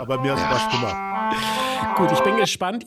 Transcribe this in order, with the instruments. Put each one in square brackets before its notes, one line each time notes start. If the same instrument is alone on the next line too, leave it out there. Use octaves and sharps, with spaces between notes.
[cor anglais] C4
A3
G3
A3
A3
C4
A3
G3
[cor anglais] A3 [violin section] G4 C5 G5
[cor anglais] A3
C4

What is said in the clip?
Aber mir hat ja. Spaß gemacht. Gut, ich bin gespannt.